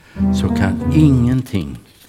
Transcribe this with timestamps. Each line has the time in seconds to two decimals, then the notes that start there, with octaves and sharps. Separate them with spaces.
0.16 E2 C3 G3
0.48 A#3
0.81 E2 C#3 B3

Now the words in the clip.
så kan ingenting,